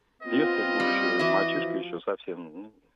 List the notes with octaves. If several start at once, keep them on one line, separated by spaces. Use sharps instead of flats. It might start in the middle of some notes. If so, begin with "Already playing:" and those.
B3 C4 F4 D#5
G3
E3 E4 F#4
F3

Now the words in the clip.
В детстве, будучи мальчишкой еще совсем, ну,